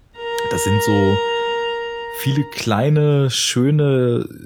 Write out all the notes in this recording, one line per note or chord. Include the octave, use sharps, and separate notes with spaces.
A#4 A#5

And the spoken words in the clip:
Das sind so viele kleine, schöne,